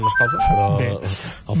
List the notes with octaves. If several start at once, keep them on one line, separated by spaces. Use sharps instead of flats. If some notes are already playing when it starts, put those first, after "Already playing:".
B5
G6
E6
G5